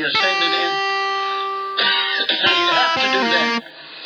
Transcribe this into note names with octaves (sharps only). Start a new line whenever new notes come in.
A4
G4
F4
E4
C4
A#3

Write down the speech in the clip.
ascended in. he'd have to do that.